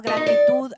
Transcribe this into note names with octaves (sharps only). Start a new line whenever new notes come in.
D#5
D#4
D5